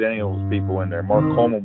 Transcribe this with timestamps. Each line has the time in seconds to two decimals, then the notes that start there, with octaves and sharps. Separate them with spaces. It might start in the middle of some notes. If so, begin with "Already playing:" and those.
0.15 G2
1.09 D#3 C4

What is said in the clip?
any of those people in there. Mark Coleman